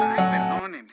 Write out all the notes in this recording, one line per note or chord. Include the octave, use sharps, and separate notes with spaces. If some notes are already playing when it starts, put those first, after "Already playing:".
Already playing: A3 F#4 G#5 A5
F#3 F#5